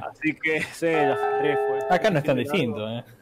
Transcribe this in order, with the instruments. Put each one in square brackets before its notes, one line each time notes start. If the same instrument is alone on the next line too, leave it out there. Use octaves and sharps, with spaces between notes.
[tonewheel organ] G#4 E5 A5 [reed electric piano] F#5
[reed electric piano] G5